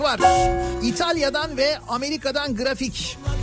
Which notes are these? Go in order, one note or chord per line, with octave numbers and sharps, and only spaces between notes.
F4 C#5 F#5